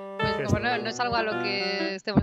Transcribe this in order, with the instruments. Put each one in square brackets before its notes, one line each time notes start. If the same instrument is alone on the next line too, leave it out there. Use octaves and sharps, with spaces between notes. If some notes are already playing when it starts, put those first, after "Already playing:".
Already playing: [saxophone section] G3
G#3 A4
A#2
A4
B2 G#4
G3
F4
B2 F4
F#3
E4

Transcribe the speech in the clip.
pues como no, no, es algo a lo que estemos